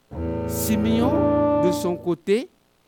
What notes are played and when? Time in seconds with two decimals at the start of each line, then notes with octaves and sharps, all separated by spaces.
0.13 E2 A2
1.02 D4